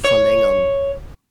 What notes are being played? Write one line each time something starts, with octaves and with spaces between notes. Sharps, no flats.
C#5